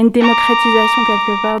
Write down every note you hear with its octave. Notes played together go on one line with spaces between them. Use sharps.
A#5 D6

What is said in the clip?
une démocratisation quelque part